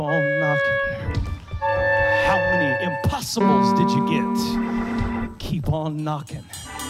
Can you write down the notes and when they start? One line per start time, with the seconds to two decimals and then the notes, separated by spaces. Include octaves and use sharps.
0.08 C#5
1.62 G#2 C#5 A5
3.40 G3 A#3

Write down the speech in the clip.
on knocking. How many impossibles did you get? Keep on knocking.